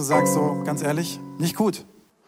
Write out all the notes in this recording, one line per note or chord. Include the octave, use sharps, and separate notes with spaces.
C#3 F#3 B4 C5 B5 B6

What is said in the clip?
sagst so, ganz ehrlich, nicht gut.